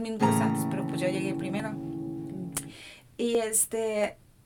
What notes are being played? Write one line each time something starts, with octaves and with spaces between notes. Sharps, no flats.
D#2 A2 C#3 E3 G#5 A#5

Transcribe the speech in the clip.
minutos antes, pero pues yo llegué primero. Y este,